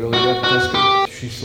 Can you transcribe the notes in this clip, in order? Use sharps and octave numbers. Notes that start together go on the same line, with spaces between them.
F#4
F#4
G4